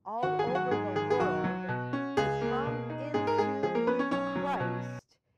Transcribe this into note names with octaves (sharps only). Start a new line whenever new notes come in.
G#1 F#4 F#5
G#4 G#5
F#3
F#4 F#5
G#2 G#4
G#1 G#4
G#4
B1 F#4
F#3
B2
C#4
C#2 G#4
A#3
B2
D#4
G#2 G#4
A#4
G#3 G#4
F3 G#4
A#3 A#4
B3 C#4 B4
C#4 C#5
B1 C#4 C#5
F#3
B2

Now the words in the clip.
all over the world to come into Christ